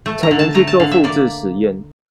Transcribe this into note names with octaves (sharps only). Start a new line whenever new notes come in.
A3
A#5
D3
A5
A3 A#5
A5
D3 F5
E5
A#3 D5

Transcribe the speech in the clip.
才能去做复制实验。